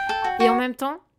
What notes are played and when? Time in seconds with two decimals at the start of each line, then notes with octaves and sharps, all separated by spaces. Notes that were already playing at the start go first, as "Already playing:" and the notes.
Already playing: G5
0.09 A4
0.24 F#4
0.40 F#4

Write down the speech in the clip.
Et en même temps,